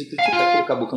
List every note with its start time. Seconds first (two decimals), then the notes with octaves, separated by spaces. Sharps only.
0.19 F5
0.26 G#5
0.33 F4